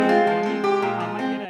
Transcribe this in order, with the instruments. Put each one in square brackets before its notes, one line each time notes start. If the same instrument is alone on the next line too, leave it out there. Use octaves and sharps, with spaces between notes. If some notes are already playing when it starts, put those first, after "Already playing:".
Already playing: [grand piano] G#3 [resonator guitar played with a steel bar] C4
[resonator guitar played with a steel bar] F4
F3
C4
G4
A#2
F3
C4